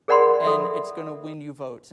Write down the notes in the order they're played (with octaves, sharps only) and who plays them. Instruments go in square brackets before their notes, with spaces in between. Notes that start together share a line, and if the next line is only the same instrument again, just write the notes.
[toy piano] G#4 A#4 D5 F#5 B5 C6
A4 E5